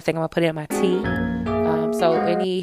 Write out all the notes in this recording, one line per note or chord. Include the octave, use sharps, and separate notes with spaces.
G#3 C4 D4 F#4 G#4
F#4 A#4
A#1 F#2 A#3 A#4 G#6
A#3 G#4 E5 D6
F#4
G#3 C5 D#5 F5 F#5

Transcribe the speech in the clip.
think I'm gonna put it in my tea. Um, so any